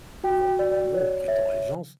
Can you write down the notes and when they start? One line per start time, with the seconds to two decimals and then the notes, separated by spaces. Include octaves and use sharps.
0.24 F#4 G5
0.59 F#4 D5
0.94 C#5
1.28 C#5 E5